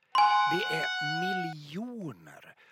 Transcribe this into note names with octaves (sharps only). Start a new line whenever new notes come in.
F#5 G#5 C6